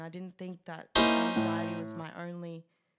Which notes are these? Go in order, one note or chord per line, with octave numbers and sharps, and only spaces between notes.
A#3 C#4 D#4 E4 C5
A2